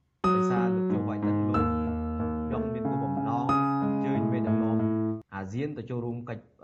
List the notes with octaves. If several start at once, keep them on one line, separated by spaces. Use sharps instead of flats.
F#3 D#6
F#3
G#2
G#2
D#2 E6
D#2
D#2
A3
C#3
C#3
C#3 D#6
G#3
A2
A2
A2